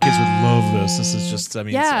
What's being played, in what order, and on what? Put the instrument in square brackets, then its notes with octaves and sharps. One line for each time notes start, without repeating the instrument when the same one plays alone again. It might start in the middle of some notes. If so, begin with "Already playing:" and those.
[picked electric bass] F3 [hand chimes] G#5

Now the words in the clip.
Kids would love this. This is just, I mean, it's Yeah.